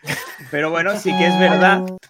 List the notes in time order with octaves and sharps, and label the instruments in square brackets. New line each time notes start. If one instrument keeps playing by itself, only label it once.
[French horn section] F#3 [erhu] G#5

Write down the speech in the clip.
Pero bueno, sí que es verdad,